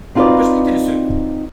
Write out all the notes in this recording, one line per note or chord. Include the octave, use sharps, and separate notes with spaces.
C4 D#4 F4 F#4 B4 D5